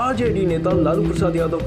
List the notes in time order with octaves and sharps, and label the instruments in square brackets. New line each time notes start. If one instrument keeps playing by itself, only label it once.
[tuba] E3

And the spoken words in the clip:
आरजेडी नेता लालू प्रसाद यादव